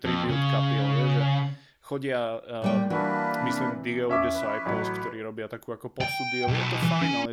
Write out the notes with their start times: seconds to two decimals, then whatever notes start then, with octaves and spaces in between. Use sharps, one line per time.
0.05 F2
0.28 C#3
2.62 A#2 G3 G5
2.90 E3 A#3 D4 F#4 B4
3.43 C3
4.09 E2 C#4 E5 D6
4.34 B4
4.66 A1 F#3
6.01 G5
6.48 B1
6.84 E3
7.01 C#4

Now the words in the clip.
tribute kapiel, vieš, že chodia, um, myslím, Dio Disciples, ktorí robia takú ako poctu Dio, je to fajn, ale